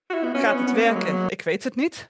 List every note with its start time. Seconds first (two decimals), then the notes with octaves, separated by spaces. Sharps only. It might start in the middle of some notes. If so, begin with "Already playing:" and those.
0.10 F#4
0.14 E4
0.24 B3
0.34 C#4
0.46 C#4
0.54 B3
0.68 B3
0.74 A#3
0.89 G#3
0.95 F#3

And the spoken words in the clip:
Gaat het werken? Ik weet het niet.